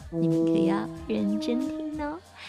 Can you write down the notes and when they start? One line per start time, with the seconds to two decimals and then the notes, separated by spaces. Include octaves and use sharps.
0.13 E3
1.08 D#4